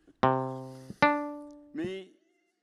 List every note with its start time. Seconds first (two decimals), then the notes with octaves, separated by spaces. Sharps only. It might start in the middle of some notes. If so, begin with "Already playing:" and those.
0.23 C3
1.02 D4